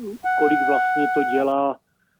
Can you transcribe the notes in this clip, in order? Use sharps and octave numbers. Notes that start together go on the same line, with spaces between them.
F#5